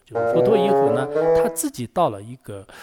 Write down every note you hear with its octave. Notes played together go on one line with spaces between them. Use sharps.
A#2
B2
C#3
C#3
D3
D#3
E3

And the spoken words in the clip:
就是佛陀以后呢，他自己到了一个，